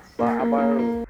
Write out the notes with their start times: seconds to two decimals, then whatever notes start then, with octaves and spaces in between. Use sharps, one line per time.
0.19 A#3
0.39 A#3
0.58 A#3
0.79 A#3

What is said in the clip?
বা আমাৰ